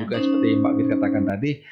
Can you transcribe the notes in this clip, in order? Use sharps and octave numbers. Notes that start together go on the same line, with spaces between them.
C#4 D#4 C5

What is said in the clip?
juga seperti Mbak Wir katakan tadi,